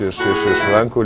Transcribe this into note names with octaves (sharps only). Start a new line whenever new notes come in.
A2 F#4
G#4
E3 F#4
E4